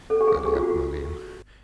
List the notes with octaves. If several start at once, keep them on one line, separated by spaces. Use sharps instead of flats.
A4
G4
G#4
G4
F4
F#4